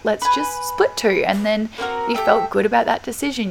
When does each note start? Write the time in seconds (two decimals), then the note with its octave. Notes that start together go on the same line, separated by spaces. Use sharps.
0.22 B4 G#5
1.78 A#3 C4 F#4 A#4
2.15 G4 A4 E5 G5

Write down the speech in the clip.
Let's just split two. And then you felt good about that decision.